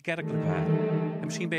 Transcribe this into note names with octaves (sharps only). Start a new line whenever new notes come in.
D#3 E3 G3 A3